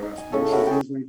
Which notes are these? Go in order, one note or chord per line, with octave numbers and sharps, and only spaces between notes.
D#4
G#5
A2 C#3 A3 A4
E4 F#4 G#4 A#4
G#4 A4 G5